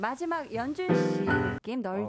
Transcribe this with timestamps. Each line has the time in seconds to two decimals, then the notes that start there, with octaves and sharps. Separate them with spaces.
0.89 D#3 F3 G3 B3
1.27 E1 G2 F#6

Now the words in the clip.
마지막 연준 씨 느낌 널 어.